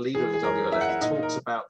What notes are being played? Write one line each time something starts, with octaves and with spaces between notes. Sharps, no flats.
E3 G#4
G#4
F#2 A#4
E3 E5
F#5
E4 E5
A#2 D#4 D#5
A#4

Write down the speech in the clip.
leader of the wlf talks about